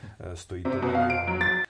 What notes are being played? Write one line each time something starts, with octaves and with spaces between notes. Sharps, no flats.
C3
B2
F5
D7
F#3
A6